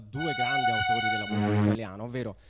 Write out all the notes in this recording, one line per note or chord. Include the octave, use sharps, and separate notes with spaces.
F#5
G#2